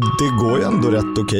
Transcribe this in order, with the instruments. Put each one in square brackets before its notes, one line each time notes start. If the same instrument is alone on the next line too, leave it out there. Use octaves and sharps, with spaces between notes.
[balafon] F#4 [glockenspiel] C#6
[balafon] B3
G3
[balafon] D#4 [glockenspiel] C#6
[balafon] F#4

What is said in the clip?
det går ju ändå rätt okej